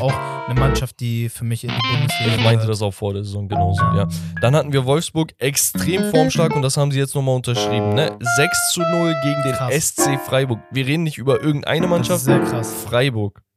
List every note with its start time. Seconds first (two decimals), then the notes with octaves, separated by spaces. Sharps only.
0.08 C#3 E4 G4 A#4 C5
0.56 A#1 D#3 E3 F#3 A3 E4 A4 A#4
1.68 B1
1.80 C4 C6
1.95 D3
2.09 E2 F5
2.24 A#3 E4
2.38 B3 A4
3.52 F#2 D#3 F5
3.78 E3 C#6 F#6
4.37 G#6
5.75 F#2
5.97 G#3
6.15 C4
6.35 D2
6.51 A4
7.55 G#2
8.25 F5
8.81 E5
9.98 D#4 F4 C#5 G5 B5
11.30 C#5
11.80 D2
12.28 A2 D#3 F3 F#3 A3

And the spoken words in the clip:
auch eine Mannschaft, die für mich in die Bundesliga Ich meinte gehört. das auch vor der Saison genauso, ja. Ja. Dann hatten wir Wolfsburg extrem formstark und das haben sie jetzt nochmal unterschrieben, ne? 6 zu 0 gegen den Krass. SC Freiburg. Wir reden nicht über irgendeine Das ist Mannschaft. sehr krass. Freiburg.